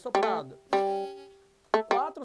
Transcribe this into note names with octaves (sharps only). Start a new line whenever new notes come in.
G3
A3
G3
A3
G3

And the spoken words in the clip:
soprado, quatro